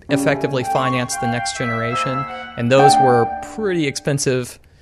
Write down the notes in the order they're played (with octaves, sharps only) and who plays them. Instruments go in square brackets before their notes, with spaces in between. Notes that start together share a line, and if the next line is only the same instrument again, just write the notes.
[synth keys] C#3 G3
[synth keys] A3 [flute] G#5
[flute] G5
[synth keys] C6 [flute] C#6
[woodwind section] F5 G5
E5
G#2 A#3 F5 E6
F#5
[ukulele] D4 G5